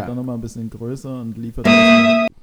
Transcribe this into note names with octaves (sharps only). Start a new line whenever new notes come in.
A#3 E5 D#6